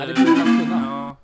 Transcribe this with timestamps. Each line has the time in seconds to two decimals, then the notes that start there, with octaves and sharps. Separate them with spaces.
0.16 C4
0.26 E4
0.35 C#4
0.45 A#3